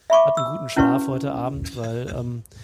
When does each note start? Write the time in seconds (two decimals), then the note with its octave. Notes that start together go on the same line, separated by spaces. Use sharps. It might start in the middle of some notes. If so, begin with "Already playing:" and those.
0.10 E5 B5 C#6 D6
0.37 E6
0.76 C#4 E4 F#4 B4 C#5 C#6